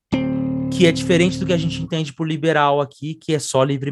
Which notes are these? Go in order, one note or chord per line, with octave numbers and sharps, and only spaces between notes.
D1 C4